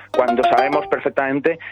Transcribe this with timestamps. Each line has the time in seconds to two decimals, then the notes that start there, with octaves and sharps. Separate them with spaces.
0.14 D#4 D#5
0.28 F4 F5
0.43 F4 F5
0.57 G4 G5
0.73 G4 G5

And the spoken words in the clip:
cuando sabemos perfectamente